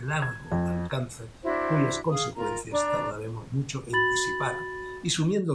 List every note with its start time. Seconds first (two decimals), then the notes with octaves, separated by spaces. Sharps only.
0.22 G#6
0.52 F2
1.43 D4 E4 F#4 C5
2.11 G#4 F5 D#6
2.36 F4 A#4 A#5
2.72 D4 D5 A#5
3.93 F#4 B5 A6 F#7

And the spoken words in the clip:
largo alcance cuyas consecuencias tardaremos mucho en disipar y sumiendo